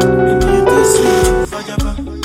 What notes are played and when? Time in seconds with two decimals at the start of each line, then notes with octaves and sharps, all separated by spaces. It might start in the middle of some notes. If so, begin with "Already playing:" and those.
Already playing: C2 C3 G3 C4 F#4
0.19 F#4
0.47 G4
0.66 B4
0.76 A4
1.05 F#4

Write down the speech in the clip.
baby you too sweet, if I ever,